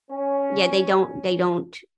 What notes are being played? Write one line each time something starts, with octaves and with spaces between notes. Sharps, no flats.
C#4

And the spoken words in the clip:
yeah they don't they don't